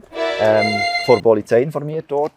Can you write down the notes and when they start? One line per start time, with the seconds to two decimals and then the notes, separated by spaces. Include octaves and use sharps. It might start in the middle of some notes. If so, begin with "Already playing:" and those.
0.14 E4 F#4 A#4 D5 E5
0.53 F5 C7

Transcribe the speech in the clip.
ähm, vor der Polizei informiert worden.